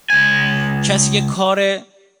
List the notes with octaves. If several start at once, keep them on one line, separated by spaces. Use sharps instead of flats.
C#2 G#5